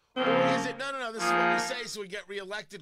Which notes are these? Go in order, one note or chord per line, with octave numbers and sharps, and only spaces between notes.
C#3 F3 A#3 C4
F3 A#3 D#4 G#4